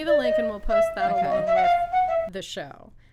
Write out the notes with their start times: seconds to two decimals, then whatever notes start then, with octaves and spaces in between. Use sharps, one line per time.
0.07 D5
0.23 D#5
0.69 E5
1.00 F5
1.15 F5
1.30 D#5
1.47 E5
1.55 F#5
1.62 F5
1.92 F#5
2.08 E5